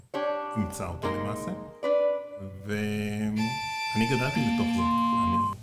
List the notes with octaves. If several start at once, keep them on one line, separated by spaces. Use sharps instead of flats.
D4 G4 C#5
G#3 A#3 C4 D#4 A#4
D4 B4 D5
A5 D7
A#3
C6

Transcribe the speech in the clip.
ואימצה אותה למעשה. ואני גדלתי לתוך זה. אני...